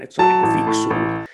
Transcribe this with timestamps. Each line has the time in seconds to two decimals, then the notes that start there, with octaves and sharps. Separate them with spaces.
0.19 F#3 A5
0.43 A1
0.67 A2
0.90 A1